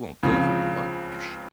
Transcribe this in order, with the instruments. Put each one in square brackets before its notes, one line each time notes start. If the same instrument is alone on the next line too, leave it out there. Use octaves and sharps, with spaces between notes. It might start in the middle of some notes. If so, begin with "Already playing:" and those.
[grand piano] C#2 C#3 F3 C4 F4